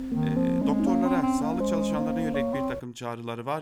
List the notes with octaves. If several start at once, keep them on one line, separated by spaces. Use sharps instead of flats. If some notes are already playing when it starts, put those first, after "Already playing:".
Already playing: C4
D#3 A#3
F3 C4
G#3 C#4
D#4
A#3 C#4
C4
C4
A#3
G#3 C5
A#3
A#3 C#5
C4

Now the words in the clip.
E, doktorlara, sağlık çalışanlarına yönelik bir takım çağrıları var.